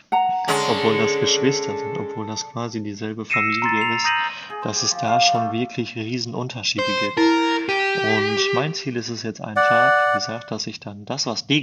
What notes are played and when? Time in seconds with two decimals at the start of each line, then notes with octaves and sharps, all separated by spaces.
0.12 F#5 A#5
0.48 G#3 C#4 A4 D5
3.30 E6 A#6 C7 C#7 D#7 E7
3.62 A#5 C6 A6
3.77 C7 F7
4.04 A#5 D#6 G6 A#6 D#7 F#7
4.50 G#4
4.62 C5
4.76 G4
4.91 F3
5.07 F5
5.22 D4
5.35 A3
6.79 C5
7.17 E4 A#4
7.69 G4 D#7
9.56 D5 F#5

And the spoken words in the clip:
obwohl das Geschwister sind, obwohl das quasi dieselbe Familie ist, dass es da schon wirklich Riesenunterschiede gibt. Und mein Ziel ist es jetzt einfach, wie gesagt, dass ich dann das, was die